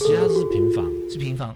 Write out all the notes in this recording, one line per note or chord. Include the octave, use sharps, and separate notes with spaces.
G#4
A4
G#4
G4
F#4
F4